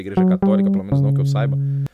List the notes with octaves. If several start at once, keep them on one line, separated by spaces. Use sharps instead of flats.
F#3
G3
C#3